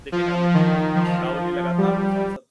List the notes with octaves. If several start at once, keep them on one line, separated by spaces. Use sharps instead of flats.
F3
D#3
F3
F3
G3